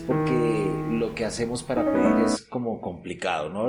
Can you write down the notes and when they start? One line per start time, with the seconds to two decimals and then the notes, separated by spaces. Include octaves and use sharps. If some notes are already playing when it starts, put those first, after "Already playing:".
Already playing: E3
0.10 D#3
1.77 D#4
1.86 C#4
1.95 B3
2.04 A3 C#4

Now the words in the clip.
porque lo que hacemos para pedir es como complicado, ¿no?